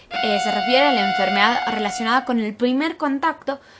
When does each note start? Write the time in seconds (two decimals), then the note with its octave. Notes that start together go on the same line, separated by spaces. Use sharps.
0.11 F5 F#5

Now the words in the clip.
eh, se refiere a la enfermedad relacionada con el primer contacto